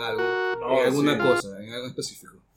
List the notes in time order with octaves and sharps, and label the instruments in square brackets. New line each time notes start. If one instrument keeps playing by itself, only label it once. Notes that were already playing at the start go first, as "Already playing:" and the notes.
Already playing: [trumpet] A#4
[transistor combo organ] F#4
[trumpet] G#4
[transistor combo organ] F4